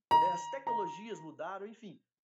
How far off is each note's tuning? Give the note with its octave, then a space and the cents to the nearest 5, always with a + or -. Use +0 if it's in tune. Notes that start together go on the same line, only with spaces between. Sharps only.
A#5 +25
A#5 +10